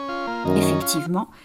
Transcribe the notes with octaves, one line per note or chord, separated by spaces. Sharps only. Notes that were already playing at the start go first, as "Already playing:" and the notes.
Already playing: C#4
F4
A#3
F#2 D#3
C#4
F4